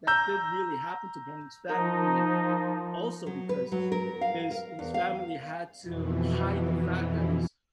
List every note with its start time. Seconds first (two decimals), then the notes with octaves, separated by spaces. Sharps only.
0.07 A#5 E6 G6
1.69 F3 D#4 A#4
3.26 F#3
3.49 B4
3.72 F#3
3.92 A#4
4.21 F5
4.51 A#4
4.79 E2
4.94 F5
5.81 F2 B2 E3